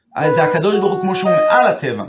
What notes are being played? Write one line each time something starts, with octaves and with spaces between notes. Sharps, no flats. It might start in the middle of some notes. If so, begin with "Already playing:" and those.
B4
F#4
D#5